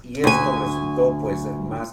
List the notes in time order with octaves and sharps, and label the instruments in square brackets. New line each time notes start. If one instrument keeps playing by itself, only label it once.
[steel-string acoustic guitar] D2 G#5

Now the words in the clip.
y esto resultó pues más